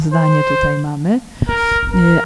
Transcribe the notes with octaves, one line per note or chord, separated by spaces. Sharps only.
C5
A#4
A#4